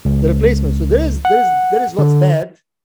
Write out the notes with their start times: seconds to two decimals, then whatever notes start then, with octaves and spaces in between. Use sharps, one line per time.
0.05 C#2
1.25 F#5
1.99 D3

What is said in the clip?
The replacement. So there is there is there is what's bad,